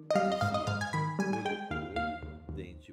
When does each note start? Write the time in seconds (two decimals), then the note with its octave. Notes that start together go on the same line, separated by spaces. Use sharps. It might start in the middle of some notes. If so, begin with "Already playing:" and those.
Already playing: D#3
0.11 D#5
0.15 G3 F5
0.32 D#5
0.41 G#2 F5
0.54 D#5
0.67 G#2 F5
0.81 G#5
0.93 D#3 B5
1.19 G3 G#5
1.33 G#5
1.45 G#3 G5
1.70 D#2 F5
1.96 D#2 F5
2.23 D#2
2.49 D#2